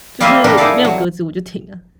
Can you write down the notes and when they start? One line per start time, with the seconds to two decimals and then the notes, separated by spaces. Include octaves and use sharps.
0.20 G3 A#3 C4 F4 D#5 E5
0.44 A#2 G3 D4 A#4
0.57 D#4 E4 G#4 A4 D5 F5
0.85 F#3